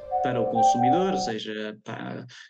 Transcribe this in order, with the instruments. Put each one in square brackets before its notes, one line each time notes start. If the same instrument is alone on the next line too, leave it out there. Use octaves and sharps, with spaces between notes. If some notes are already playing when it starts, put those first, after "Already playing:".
Already playing: [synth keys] C5 D5
[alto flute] F#5
G5
F#5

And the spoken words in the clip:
para o consumidor, seja pá,